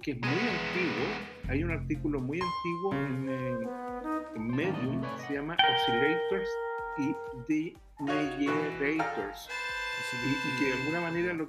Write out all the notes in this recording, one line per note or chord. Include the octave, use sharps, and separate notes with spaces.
G#3 B3
F1
C6
C#3
C5
B3
D#4
C5 A5
G#2 C3 D#3 E3 D4 F5
D#2 A2 D3 D5 D#5
C3 A3
A4 B4 C#5 D5 G5 G#5
D#5 F#5
A#4 G5
D#4 F4 F#4 C#5
B2 E3 F#4 C#6
F4 G#4 A4 G5 A#5 F6
B4 C5 A5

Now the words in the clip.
que es muy antiguo. Hay un artículo muy antiguo en, eh, Medium que se llama Oscillators y Degenerators. Y, y, que de alguna manera lo